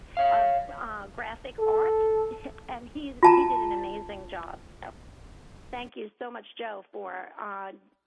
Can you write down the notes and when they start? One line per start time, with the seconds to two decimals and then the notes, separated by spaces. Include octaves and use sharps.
0.17 C#5 F5
1.59 A4
3.23 F4 A5 A#5